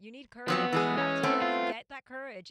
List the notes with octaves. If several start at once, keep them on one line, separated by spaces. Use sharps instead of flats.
F3 F#3 B3 C4
E3 G#3 G#4
C#4
A3 B3 C4
F4